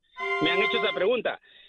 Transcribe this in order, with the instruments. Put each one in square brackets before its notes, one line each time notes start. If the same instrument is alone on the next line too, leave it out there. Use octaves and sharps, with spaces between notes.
[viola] G4 F5 [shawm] C6